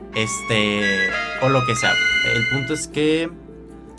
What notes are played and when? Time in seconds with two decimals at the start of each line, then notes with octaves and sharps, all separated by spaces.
0.14 C#6
0.80 G#6 B6
1.11 D#5 F5
1.40 D#6
1.78 F#6 C7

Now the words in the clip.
Este. O lo que sea. El punto es que.